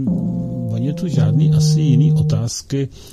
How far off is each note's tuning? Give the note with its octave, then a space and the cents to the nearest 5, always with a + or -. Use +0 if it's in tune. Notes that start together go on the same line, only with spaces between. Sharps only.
F3 -25
D#3 -25